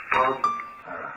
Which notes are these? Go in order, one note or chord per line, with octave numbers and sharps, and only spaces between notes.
A#5
D6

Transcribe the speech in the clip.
Sağdır. Ha.